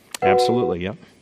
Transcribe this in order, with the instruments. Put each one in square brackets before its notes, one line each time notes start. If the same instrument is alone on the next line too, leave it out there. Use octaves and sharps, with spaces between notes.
[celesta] F#4 B4 F#5